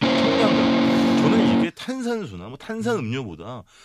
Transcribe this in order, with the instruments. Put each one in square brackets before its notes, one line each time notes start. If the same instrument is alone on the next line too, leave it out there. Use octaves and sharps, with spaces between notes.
[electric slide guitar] A#3 C#4 E4 C5